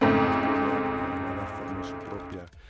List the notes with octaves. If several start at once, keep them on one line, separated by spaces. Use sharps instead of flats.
F2 G#2 C#3 A3 C4